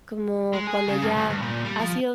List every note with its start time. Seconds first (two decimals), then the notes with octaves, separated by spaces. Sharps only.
0.53 G#3
0.67 G#4
0.87 C#3
1.02 G2
1.16 D2
1.29 G2
1.42 A#2
1.65 G3
1.79 F3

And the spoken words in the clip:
como cuando ya ha sido